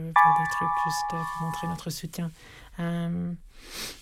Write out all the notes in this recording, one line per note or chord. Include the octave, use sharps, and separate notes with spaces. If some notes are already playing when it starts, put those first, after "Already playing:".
G#5 B5 C#6 D6 A6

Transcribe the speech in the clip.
par des trucs juste pour montrer notre soutien.